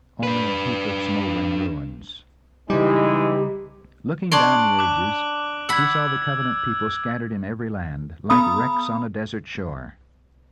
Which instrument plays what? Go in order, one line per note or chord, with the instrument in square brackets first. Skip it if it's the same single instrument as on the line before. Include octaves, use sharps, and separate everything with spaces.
[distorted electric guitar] D4 B4
[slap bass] C#3 G3 [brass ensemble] E3 G#3 [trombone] D#4 [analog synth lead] G4
[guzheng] D4 C#5 C6 [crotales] D7 F#7
[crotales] D6 F#6
[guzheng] F#5 B5 [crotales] E6 G#6
[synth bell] B3 B5 D#6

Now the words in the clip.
only a heap of smoldering ruins. Looking down the ages, he saw the covenant people scattered in every land, like wrecks on a desert shore.